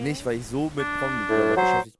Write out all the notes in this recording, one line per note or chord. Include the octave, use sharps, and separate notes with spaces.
D4
A2
F#3 C5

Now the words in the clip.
nicht, weil ich so mit Promi Brother beschäftigt